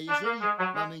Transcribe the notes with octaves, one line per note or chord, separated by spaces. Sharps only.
D4
A#3
G#3
F#3
G#3